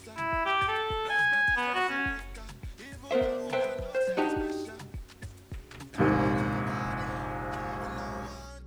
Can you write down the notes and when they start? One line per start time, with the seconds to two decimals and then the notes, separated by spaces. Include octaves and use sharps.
0.16 E4
0.45 G4
0.68 A4
1.09 G#5
1.56 B3
1.74 F#4
1.89 C#4
3.11 B3 A#4 C5 E5
3.53 B4 C5 E5 G5 A5
3.95 C5
4.17 D4 D#4 F#4 G4
5.98 A#1 D#2 G#2 C3